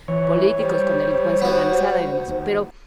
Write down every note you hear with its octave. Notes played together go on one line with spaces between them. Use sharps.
E3 C#5
G3 C5
B3 F#4
D#2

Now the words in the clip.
políticos con delincuencia organizada y demás. Pero,